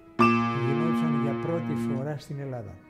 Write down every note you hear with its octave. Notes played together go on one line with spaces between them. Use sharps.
A#2 D6 E7